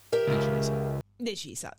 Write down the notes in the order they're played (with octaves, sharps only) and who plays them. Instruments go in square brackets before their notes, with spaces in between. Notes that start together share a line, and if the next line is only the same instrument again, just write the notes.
[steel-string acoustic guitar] G4 A#4 E5
[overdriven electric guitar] C#2